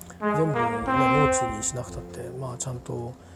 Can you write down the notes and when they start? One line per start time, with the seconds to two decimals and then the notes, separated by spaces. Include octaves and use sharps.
0.21 G#3
0.54 A#3
0.87 C4